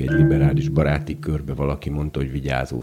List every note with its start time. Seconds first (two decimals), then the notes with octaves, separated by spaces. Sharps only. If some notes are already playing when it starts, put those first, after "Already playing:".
0.08 D3 D#3 E4 G6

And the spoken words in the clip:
egy liberális baráti körbe valaki mondta, hogy vigyázó